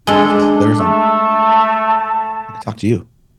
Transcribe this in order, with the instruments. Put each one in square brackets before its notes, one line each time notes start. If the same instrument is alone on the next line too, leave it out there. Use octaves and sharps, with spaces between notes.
[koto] G#3 A4 [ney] D4
[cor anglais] A3 [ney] A5